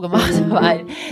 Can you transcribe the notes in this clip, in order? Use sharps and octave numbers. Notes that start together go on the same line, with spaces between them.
F3 A3
F3
E3 G#3
F3 A3